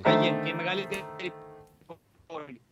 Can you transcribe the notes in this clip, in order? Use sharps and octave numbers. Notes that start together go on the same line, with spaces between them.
D3 D#3 A3 C5 E5 A#5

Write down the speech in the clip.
διαβάζει. Καγιέν και η μεγαλύτερη πόλη.